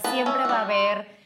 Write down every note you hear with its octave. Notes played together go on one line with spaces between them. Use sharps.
A#3 B3 B4 A5
C#4 E5
G3 F#4
C6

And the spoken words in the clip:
siempre va a haber